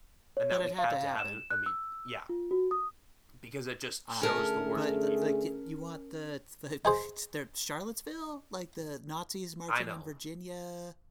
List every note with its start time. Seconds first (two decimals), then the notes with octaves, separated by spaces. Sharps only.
0.37 C#5
0.79 F5
1.19 E7
1.51 F#6
1.66 E6
2.29 F4
2.51 F#4
2.71 D#6
4.21 D3 A3 C#4 G#4 A#4 A5
6.85 D#4 G#4 C5